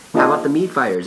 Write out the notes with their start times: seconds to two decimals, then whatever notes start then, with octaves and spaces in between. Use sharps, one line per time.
0.14 A#3 D4 D#4 F4 G#4 D#5